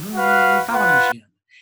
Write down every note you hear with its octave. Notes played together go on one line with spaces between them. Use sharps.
F#4 B4 F5
F4 B4 F#5